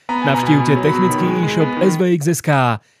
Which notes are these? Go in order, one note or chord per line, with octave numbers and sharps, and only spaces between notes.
B3 A#5
G#5
B2
A#5
B2 G#5
B3
F#3
B5
B2
D#3
G#3
G#3
B3
D#3